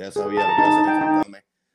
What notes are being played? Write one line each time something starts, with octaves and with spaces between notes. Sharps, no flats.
G#4
A5
A#5
D#4 A5
G5
D#4